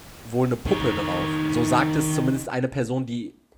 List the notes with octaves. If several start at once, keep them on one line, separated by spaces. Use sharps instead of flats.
D#3 C#5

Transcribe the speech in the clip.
wohl eine Puppe drauf. So sagt es zumindest eine Person, die